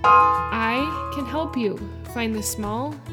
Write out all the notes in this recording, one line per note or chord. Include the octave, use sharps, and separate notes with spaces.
B4 G#5 C6 D#6 F6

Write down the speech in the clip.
I can help you find the small,